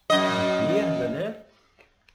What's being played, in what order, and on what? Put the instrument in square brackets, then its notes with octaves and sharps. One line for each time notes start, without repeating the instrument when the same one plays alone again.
[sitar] F#2 D#5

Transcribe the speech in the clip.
de perda, né?